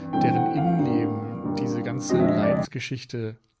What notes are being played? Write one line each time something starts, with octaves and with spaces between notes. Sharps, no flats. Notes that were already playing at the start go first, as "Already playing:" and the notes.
Already playing: G2 E3 C4
G2 E3 A3 C4 G5
F#5
F5
G2 D3 G3 A#3 D4
G2 D3 G3 A#3 D4
F2 D3 F3 G#3 C4 D#5
E5
D#5
D5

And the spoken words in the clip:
deren Innenleben, diese ganze Leidensgeschichte